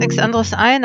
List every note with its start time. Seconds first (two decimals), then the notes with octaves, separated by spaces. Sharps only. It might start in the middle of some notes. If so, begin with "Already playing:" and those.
Already playing: C#3 F3 A#3
0.36 F#2